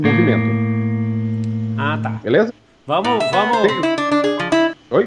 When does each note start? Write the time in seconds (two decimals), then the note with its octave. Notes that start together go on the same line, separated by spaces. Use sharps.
0.04 A2 A#3
3.04 A2
3.20 E5
3.33 B3
3.53 C5
3.68 C4
3.83 E4
3.98 D4
4.11 D4
4.24 G#4
4.39 F3
4.52 E4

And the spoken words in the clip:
movimentam. Ah, tá. Beleza? Vamos, vamos. Tem- Oi,